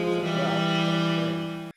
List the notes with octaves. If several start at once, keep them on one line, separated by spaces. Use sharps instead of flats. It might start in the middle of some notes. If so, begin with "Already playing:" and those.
Already playing: F3 G#3
E3 G3